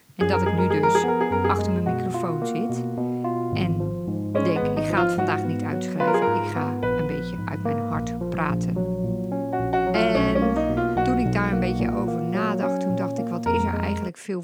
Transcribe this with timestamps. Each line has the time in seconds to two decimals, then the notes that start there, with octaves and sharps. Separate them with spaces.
0.21 F#2 G#4
0.33 A#4
0.46 G#3 G#4
0.58 A#4
0.70 G#4
0.76 F3
0.83 A#4
0.95 G#4
1.04 B3 A#4
1.20 G#4
1.31 F#2 A#4
1.44 G#4
1.59 G#3
1.86 B2 F#4
2.14 F4
2.42 A#3
2.69 B2
2.97 B2
3.24 F4
3.52 G#1
3.80 F3
4.07 G#2
4.35 G#3 C#4
4.56 B3
4.63 G#1
4.76 D#4
4.90 F3
4.97 F4
5.17 G#2 F#4
5.45 B3
5.73 F#3
6.00 F4 B4
6.07 A#4
6.14 G#4
6.22 A#4
6.28 G#2
6.56 B3
6.83 A#1 B4
7.11 F3
7.38 G#2
7.65 A#3
7.94 A#1
8.21 F3
8.49 A#1
8.76 F#3
9.04 A#2
9.32 C#4
9.53 F#4
9.59 A#1
9.73 F#4
9.87 F#3
9.94 F4
10.15 B1 C#4
10.35 C#4
10.42 A#3
10.56 D#4
10.69 B2
10.77 F4
10.96 B1 F#4
11.25 B1
11.53 A#3
11.80 A#2
12.08 A#3
12.35 F#3
12.63 C#4
12.90 A#2
13.18 A#3
13.46 F2 A#4
13.73 G#3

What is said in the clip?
En dat ik nu dus achter mijn microfoon zit en denk, ik ga het vandaag niet uitschrijven. Ik ga een beetje uit mijn hart praten. En toen ik daar een beetje over nadacht, toen dacht ik, wat is er eigenlijk veel